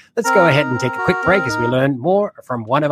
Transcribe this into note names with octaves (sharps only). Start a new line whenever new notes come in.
C4 A#4 A#5
D#4
C4
F#4
C4
D#4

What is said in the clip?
let's go ahead and take a quick break as we learn more from one of